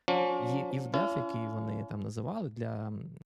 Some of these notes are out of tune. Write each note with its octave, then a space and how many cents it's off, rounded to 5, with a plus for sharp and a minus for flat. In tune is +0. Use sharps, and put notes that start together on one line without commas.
F3 +45 C#4 +45
C#4 +35 F4 -45